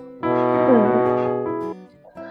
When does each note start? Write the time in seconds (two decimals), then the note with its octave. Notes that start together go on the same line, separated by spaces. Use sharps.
0.23 B2 E4
0.54 D#4
0.64 E4
0.84 F#4
1.05 G#4
1.25 G#4
1.46 E4